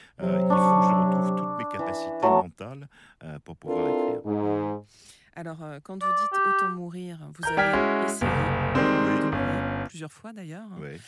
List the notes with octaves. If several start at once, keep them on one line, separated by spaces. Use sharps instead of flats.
C3 F#3
D4 C#6
E3
F#3 A3
C4 D4 E4 F4 A4 A#4
G#2
D5
G4
A#4 A#5 G6
G3 G5 F6 G#6 B6
G#3 C#4 E4 F#4
F#1 C2
D#3 G3 G#3 C4
G1 C#4